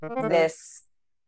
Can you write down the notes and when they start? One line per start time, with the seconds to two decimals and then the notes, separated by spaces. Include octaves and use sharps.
0.02 D#3
0.09 A#3
0.15 C4
0.22 A3
0.29 F#3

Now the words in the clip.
this